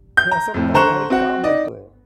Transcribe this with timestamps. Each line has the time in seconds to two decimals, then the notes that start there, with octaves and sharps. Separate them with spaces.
0.17 G6
0.31 A#5
0.54 F2 A2
0.74 D3 C5 A#5 C#6 F#6 E7
1.10 C4 F#4 F#5
1.43 D#4 D5 D#5